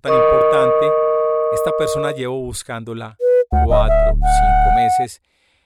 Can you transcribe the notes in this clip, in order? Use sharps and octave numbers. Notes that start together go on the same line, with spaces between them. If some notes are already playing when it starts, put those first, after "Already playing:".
A#4 D#5 C#6 D#6
B4
D2 F#5
D1 D#5
E5
F#5